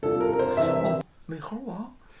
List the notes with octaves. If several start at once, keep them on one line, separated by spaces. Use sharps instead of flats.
C3 G3 D4 F4 A4
A#4
A#4
C5
C3 E3 G3 D4 E5
E5